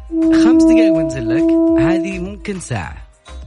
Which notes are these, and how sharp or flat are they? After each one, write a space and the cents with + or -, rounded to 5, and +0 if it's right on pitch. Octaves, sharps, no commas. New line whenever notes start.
E4 -30
E4 -5